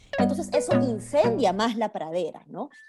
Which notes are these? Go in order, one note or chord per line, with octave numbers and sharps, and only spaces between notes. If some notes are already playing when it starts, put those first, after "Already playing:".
C#5
G2 G3 B3 D#5
B4
A#2 G#3 B3 C#5
B2 G3 A#3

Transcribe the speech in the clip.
Entonces, eso incendia más la pradera, ¿no?